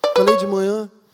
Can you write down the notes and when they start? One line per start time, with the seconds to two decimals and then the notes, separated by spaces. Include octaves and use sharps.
0.04 D5
0.16 B4
0.28 C#5